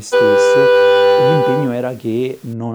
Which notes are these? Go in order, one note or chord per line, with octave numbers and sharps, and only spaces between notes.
G4 B4